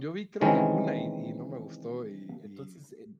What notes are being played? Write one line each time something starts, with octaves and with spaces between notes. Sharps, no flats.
C3 D#3 E3 G#3 C#4